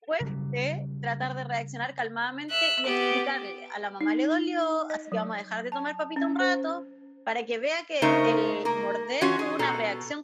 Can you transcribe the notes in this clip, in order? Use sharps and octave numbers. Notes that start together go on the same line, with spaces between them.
C#3 F#3 G3
E5 F#6
B3 G4
D#4
D#5
F#3
A5
C#4
C5
C#3 A3 D#4 A#4 C5
A#3 A#4
E3 C#4 F4 F#4
G#4
B2 A4 A#5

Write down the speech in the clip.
cueste, tratar de reaccionar calmadamente y explicarle, a la mamá le dolió, así que vamos a dejar de tomar papita un rato, para que vea que el morder tuvo una reacción